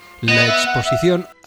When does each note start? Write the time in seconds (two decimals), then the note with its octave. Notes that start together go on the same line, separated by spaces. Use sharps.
0.29 B3 D#5
0.48 E5
0.66 F#5
0.85 E5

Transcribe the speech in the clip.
La exposición